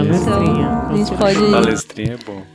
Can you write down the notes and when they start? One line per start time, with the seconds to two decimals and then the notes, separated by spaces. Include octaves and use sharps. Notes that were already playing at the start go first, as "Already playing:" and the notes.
0.09 D#2 D3 F3 A#3
0.27 F1 D6
0.45 D#2 D3 F3 A#3
0.63 C2
0.81 C3 D#3
0.99 C2
1.18 C3 D#3
1.35 D2 D#6
1.53 D3 F3 F6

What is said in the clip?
Acho palestrinha. Então, a gente certeza. pode- Palestrinha é bom.